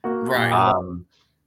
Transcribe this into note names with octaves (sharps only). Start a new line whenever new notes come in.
A#3 F#4
A#2 G4